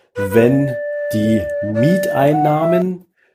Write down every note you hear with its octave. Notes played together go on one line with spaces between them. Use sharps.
B4
B4
D#5
D5
D5
F#5
F5
E5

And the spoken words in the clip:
wenn die Mieteinnahmen